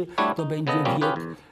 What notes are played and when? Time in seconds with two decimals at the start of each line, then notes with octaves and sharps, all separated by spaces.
0.18 G3 A3 D4 E4 F#4 C#5
0.39 D#4
0.67 C#3 B3 A4 D#5
0.85 F2 G3 A#3 C4 C#4
1.01 C#4 F4 G4 G#4 B4
1.16 E2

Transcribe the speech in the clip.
to będzie wiek